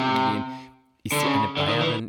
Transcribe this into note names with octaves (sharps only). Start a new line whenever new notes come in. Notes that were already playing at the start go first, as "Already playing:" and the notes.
Already playing: C3
D3
C#3
D3
D#3
E3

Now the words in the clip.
umgehen? Ist sie eine Bayerin?